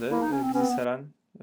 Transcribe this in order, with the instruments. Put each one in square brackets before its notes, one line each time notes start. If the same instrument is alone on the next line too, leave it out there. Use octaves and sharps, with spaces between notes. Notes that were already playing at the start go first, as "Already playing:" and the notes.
[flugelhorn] A#3 [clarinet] E4
[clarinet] D#4
C#4
C4
[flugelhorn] B3 [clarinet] C#4
[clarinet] C4
B3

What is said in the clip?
da e, bizi saran